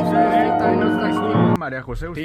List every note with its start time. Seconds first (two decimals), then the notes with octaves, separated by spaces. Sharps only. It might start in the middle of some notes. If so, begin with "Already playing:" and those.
Already playing: G#2 F3 A#3 D#5
0.15 F5
0.32 F5
0.39 F#5
0.62 G#2 F#3 A#3
0.81 F#6
0.98 F6
1.16 C#6
1.34 A#2 F3 G#3 C#6